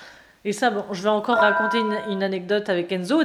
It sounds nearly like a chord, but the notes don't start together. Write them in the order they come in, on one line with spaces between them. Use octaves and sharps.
F6 E5 B5 G6